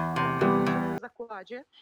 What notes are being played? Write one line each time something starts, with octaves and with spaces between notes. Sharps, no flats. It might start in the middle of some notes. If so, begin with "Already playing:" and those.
Already playing: E2
C3
E2 G3 B3
E2